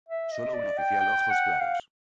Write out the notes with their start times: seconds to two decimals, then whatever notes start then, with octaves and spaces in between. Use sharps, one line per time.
0.09 E5
0.32 D#5
0.54 D5
0.78 G5
1.00 G5
1.30 F#5
1.61 F5